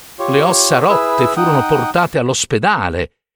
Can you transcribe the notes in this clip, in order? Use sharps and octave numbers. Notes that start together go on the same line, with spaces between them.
F4 G4 C#5
E4 G#4 B4 E5 E6
D#4 F#5 G5 D#6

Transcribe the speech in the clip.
le ossa rotte furono portate all'ospedale,